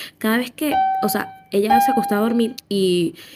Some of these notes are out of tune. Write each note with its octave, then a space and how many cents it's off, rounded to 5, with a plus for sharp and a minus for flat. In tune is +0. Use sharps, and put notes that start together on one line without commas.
G5 -40
G5 +35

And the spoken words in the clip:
cada vez que, o sea, ella se acostaba a dormir y